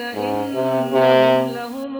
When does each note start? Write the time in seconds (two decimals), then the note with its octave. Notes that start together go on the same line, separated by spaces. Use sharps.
0.14 G#2
0.53 C3
0.92 C3